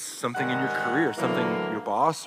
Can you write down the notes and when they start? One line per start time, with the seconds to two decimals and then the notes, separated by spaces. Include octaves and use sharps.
0.35 G#2 D#3 G3 F#5
1.18 A2 D3 E3 F#3 A#3